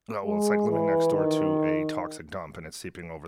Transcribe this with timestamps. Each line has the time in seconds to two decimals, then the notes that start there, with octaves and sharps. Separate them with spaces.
0.24 G#3
0.68 E3
1.13 D#3